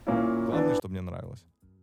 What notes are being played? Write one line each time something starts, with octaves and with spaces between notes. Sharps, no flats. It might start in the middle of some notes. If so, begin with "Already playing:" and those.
A#2 A#3 C#4 E4
E3 B3 D4